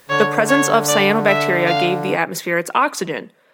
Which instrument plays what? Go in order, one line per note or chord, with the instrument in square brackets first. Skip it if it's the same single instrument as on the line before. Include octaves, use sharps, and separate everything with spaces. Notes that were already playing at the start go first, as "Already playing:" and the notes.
[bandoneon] D3 [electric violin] C#5
[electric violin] C#5
D5
E5
F5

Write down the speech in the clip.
The presence of cyanobacteria gave the atmosphere its oxygen.